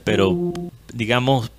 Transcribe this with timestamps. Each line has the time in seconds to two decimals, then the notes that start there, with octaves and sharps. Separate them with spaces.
0.09 F3